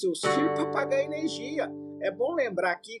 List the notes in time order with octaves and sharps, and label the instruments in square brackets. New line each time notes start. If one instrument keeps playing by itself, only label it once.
[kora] G2 D3 F#4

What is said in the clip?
seus filhos, para pagar energia. É bom lembrar aqui